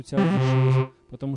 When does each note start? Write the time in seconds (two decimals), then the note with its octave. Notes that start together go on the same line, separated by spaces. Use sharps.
0.17 G3
0.24 E3
0.30 G3
0.37 C3